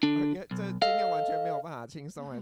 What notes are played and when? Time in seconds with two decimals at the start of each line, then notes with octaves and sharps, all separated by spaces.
0.03 D3 D4
0.51 B1
0.82 A4 D#5 F5